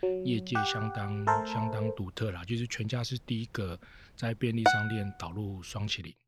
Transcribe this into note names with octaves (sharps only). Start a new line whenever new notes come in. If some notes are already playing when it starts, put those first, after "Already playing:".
F#3
G4 F#5
A3 A4 A#4 C5
F#5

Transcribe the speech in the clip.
业界相当相当独特啦，就是全家是第一个在便利商店导入双麒麟。